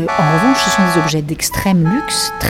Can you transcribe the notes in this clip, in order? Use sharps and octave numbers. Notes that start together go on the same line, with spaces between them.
C#5 E5 F#5 G#5 A5 D6
B5
A4 G#5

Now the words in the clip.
en revanche, ce sont des objets d'extrême luxe,